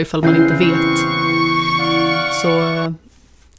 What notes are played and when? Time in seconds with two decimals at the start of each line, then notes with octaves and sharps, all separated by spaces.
0.23 E2 C#3 C4 E4 B4 F5 G6 C7
0.66 C#6
1.79 D5 F5 F#5